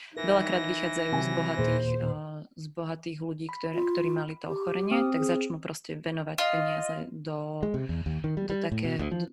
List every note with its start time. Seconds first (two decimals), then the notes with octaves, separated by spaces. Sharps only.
0.16 E3 D#4 A#4 A#6
1.12 C3 F#3 G#5
1.58 D#2 A#2 G#4 C5
3.49 B5
3.74 F4
4.48 G4
4.91 C4 D#6
5.18 G#4
6.38 F4 D#5
7.63 G#3
7.74 C3
7.89 E2
8.06 D#2
8.24 D#3
8.37 G3
8.50 G3
8.72 A2
8.84 B2
8.99 D2
9.12 F3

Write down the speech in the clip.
veľakrát vychádzajú z bohatých, z bohatých ľudí, ktoré, ktorí mali to ochorenie, tak začnú proste venovať peniaze do, do, také, do,